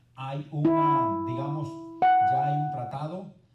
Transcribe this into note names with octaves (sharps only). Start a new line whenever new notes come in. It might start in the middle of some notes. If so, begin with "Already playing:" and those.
E4
F#5